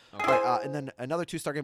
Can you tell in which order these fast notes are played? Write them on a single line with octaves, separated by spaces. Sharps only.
G#4 E4 C5 G#5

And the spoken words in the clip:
All right, uh, and then another two star game.